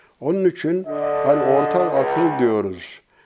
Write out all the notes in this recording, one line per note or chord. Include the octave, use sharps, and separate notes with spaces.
D3 D#5
C#2